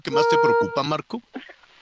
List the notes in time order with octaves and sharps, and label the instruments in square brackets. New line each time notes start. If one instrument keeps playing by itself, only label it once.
[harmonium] A#4